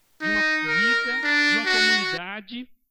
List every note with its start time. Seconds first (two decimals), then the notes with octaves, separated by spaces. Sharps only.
0.21 D#4
0.67 A#4
1.23 D4
1.65 F#4